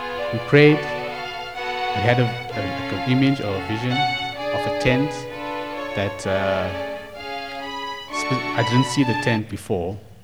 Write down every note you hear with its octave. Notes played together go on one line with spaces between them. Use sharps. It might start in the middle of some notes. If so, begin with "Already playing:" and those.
Already playing: B3 F4 G#4
D5
B3 F#4 A4
F5
B3 F#4 A4 F#5
C#4 F4 A4 F5
C#4 F#4 A4
F#5
D4 G#4 D5
B4
D4 F4 A4 B4
C#5
A3 C#4 G#4 D5
D5
C#4 G#4 F5
B5
A3 D4 F#4 A4 C#6
B5
D4 G#4 A5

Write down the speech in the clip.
We prayed. I had a, a like an image or a vision of a tent that uh, I didn't see the tent before.